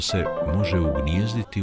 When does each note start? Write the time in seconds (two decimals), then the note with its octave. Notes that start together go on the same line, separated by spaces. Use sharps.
0.09 E5
0.17 E2
0.25 C5
0.36 F2 D5
0.48 C5
0.60 D5
0.66 E3
0.72 C5
0.84 D5
0.89 A1
0.95 C5
1.13 G2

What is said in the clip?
se može ugnjezditi